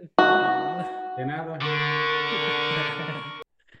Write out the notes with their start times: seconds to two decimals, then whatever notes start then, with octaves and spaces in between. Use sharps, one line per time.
0.18 F#4
1.62 D3 A#4 C#6